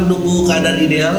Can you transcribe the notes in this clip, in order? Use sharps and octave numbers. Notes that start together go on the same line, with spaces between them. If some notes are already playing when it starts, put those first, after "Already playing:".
Already playing: F3
C#3
F#2
C#3
C#4
D#4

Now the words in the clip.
menunggu keadaan ideal,